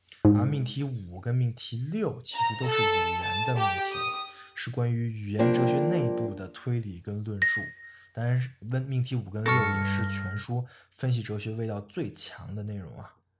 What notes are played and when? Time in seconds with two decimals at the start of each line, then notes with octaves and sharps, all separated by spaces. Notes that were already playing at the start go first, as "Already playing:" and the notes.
0.25 G#2
2.34 A#5
2.67 A4
3.22 A5
3.58 G4
3.92 D#6
5.39 F3 G3 A#3 D4 G4
7.42 A#6
9.46 G2 A4 C#6 F6 A#6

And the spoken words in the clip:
而命题五跟命题六其实都是语言的命题，是关于语言哲学内部的推理跟论述。当然，问命题五跟六也是全书分析哲学味道最强的内容啊，